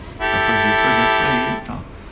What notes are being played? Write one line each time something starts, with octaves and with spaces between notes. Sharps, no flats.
E4 G4 A4